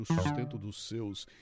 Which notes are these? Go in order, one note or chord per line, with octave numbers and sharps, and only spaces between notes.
E3
F#2
D3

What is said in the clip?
o sustento dos seus,